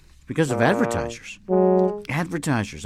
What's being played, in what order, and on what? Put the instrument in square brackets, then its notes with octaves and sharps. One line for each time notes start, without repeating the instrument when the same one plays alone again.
[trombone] A#2
[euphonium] F#3 [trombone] G#3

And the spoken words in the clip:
because of advertisers. Advertisers.